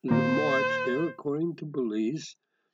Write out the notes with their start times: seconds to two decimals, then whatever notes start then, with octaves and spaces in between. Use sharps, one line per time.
0.11 A#2 D#3 A#3 C5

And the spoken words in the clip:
the march there, according to police,